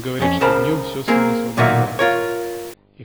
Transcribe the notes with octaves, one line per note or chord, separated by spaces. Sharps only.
F2 C#4
C#2 C#3 A#4 C5 A5 B5
A#3 C4 G#4 A#4
B1 A#2 D#3 A#3 F#4 E5
F4 A#4 C#5